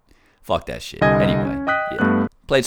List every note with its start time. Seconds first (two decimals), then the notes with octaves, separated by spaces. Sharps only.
1.01 C2 D3 G3 D#5 G#5 G#6
1.45 C#4
1.67 D#5 G5 D#6 F#6 B6
1.99 G2 A3 B3 F#6